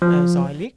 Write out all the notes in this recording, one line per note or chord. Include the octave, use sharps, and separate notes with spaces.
F3